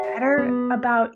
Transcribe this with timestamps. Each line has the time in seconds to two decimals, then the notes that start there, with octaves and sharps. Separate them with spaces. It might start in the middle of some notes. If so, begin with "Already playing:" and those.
Already playing: G4 C5 D#5 F#5 A5
0.38 B3